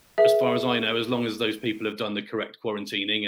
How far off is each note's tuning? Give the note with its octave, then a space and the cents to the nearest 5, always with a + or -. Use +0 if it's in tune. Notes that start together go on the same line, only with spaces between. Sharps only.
G#4 +15 B4 -40 E5 +0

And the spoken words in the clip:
as far as I know, as long as those people have done the correct quarantining